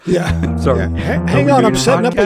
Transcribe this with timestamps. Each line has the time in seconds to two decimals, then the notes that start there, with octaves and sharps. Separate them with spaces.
0.11 E3
0.29 E2
0.47 A#3
0.64 E2
0.81 E3
0.98 E2
1.16 F3
1.33 C3
1.51 C4
1.69 C3
1.87 F3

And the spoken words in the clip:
Yeah. Sorry. Yeah. Ha- hang on, I'm setting up a?